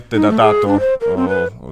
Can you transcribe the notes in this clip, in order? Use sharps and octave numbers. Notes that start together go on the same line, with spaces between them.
D#4
A3
G#4
D4
C5
A#4
C4
B4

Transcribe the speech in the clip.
teda táto